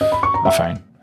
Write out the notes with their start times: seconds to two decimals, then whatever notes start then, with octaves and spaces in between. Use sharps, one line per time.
0.01 D#5
0.12 B5
0.23 C#6
0.34 A#5
0.45 E5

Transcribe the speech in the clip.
Afijn.